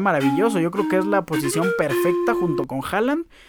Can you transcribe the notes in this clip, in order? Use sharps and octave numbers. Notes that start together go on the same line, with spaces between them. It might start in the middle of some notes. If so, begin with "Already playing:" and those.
C#4
D#4
D#4
F4
G#4
A#4
F4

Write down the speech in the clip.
maravilloso. Yo creo que es la posición perfecta junto con Haaland